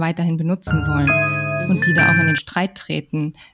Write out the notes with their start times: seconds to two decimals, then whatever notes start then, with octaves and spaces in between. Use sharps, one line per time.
0.67 D#2 G#2 D3 F6
1.07 C5 E5 D#6 G#6 D#7
1.82 A6
1.98 G#2 C#3 E3 G6 D7